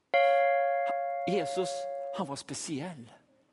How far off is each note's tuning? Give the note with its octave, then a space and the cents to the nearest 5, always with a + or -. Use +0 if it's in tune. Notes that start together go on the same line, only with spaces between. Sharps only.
C#5 +0 F5 +0